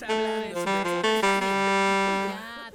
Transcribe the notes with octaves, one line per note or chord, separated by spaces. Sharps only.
A3
F3
G3
F3
A3
G3
G3